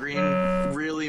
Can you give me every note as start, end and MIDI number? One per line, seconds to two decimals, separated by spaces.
0.15 0.70 54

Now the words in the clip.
Green really